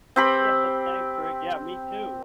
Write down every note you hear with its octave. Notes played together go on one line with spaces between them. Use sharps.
C4 G4 B5